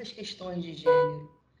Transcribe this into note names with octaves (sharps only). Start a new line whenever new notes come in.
B4